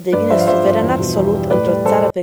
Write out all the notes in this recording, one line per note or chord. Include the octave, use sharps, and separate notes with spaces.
G2 B4 D5
F3 C5 E5
F5
F3 C5 E5
G2
E2
B2
E2
G3
A2 B4 D5
G3
G3 A4 C5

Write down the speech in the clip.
devină suveran absolut într-o țară pe